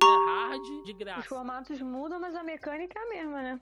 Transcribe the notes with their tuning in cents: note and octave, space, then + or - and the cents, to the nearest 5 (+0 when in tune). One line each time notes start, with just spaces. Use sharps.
G4 +0 A#5 +0 C#6 +0